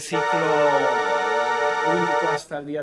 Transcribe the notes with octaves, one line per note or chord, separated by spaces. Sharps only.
A4 A#4 D5 F#5 A#5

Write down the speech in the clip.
ciclo eh, único hasta el día